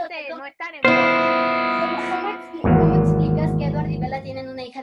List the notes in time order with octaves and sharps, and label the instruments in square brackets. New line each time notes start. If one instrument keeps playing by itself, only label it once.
[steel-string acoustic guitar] B3 E4 [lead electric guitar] F4 D#5 [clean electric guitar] C5
[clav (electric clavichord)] G#1 E2 F#3 A#3 B3